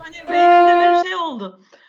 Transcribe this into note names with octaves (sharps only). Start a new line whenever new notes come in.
F4